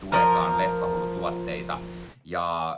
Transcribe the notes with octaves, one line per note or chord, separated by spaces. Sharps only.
F3 A#4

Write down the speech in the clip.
tuleekaan leffahullu tuotteita. Ja